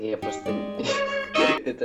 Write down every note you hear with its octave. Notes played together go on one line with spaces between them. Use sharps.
D#4 G4
G#3 D5
C#5
A#4 D#5 C#6 E6